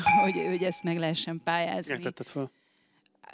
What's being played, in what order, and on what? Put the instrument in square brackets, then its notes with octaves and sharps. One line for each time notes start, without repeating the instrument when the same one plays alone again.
[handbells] G#5 D7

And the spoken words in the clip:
hogy, hogy ezt meg lehessen pályázni. Értetted fel?